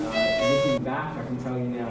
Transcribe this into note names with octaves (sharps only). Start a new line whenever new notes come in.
E5
C#5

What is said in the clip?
Uh, looking back, I can tell you now.